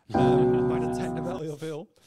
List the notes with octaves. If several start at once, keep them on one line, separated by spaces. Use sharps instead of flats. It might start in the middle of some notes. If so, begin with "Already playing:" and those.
C#2 B2 F#3 G5